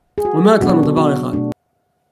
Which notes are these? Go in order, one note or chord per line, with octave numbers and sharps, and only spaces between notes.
G#4
F#4
B2 F#3 B3 D4 F#4
F#4
B2 A3 D4